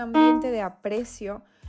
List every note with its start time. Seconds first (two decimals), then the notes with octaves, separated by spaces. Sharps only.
0.15 D#4